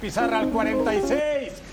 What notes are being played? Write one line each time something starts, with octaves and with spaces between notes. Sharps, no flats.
C#4 F4
C#4 F4
C4 D#4
A#3 C#4
C4 D#4
C5
A#4
G#4
G4
C#4 F4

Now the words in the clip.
pizarra al 46.